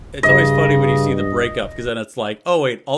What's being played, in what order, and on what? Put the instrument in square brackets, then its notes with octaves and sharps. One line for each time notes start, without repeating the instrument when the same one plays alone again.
[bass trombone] G2 [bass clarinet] C#3 [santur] D#5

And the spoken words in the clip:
It's always funny when you see the breakup because then it's like, oh wait, all